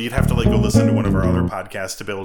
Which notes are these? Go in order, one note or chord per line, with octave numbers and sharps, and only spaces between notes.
D1
B1 A#2 G#3
A2 A#3 C#4
G#1 G2
F2 A#2